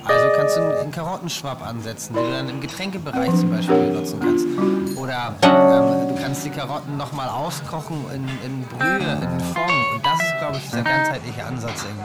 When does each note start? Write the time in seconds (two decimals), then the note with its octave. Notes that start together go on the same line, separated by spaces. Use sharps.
0.09 G#4 D5 D#5
2.14 E4 A#4 D5 C6
3.13 C4 B4
3.28 F3 F#3 D4
3.68 C4 D4 G4 A#4 C#5 F#5
4.21 B3 D4 F4
4.58 G3 C#4 E4 F#4
5.42 F#3 C#4 D4 D#5 E5 F#5
8.81 C4
9.00 D2
9.21 F2
9.56 F4
9.70 C#5
10.04 B5
10.20 E5
10.73 A#2
10.86 D#4